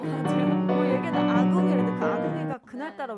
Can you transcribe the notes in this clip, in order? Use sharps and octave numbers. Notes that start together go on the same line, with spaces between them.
D#3
F#3 D4 F#4
F#3
B3 D4 F#4
B2
F#3 D4 F#4
F#3
B3 D4 F#4
B2
A#3 D#4
D#3